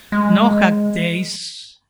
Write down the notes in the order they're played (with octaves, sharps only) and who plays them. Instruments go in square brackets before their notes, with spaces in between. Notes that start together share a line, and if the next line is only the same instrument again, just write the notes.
[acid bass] G#3